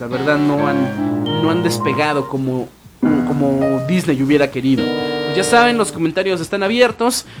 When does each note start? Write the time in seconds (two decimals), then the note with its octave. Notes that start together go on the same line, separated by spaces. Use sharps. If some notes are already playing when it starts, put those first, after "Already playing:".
0.12 C#4 F#4
0.57 G#2 F4 C#5 G5
0.98 A#2 D4 E4
1.26 A#4 G7
1.80 A#4 C6
3.03 E2 B2
3.61 D#5
4.78 D3 B3 D#4 A#4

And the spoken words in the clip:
la verdad no han, no han despegado como como Disney hubiera querido. Pues ya saben, los comentarios están abiertos.